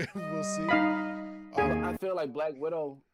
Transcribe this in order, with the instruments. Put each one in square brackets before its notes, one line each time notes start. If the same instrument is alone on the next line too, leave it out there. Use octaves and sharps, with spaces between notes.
[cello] G3 D#5
[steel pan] D#4 F5 B5
[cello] D#2 [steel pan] G#4 G#5